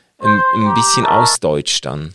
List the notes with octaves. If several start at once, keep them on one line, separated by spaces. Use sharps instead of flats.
C5
G4 A#5
G#3 D#4 A#4 C#5 E5 A5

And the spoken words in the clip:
ein, ein bisschen ausdeutscht dann.